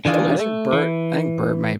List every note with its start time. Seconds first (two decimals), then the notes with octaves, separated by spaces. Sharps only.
0.05 D3 E3 D4 F4 G#4
0.39 A3
0.73 E3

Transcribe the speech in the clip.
Killers. I think Bert I think Bert might